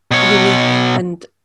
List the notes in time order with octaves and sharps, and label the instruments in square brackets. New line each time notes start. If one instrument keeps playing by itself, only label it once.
[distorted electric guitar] B2 C#5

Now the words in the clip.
unique and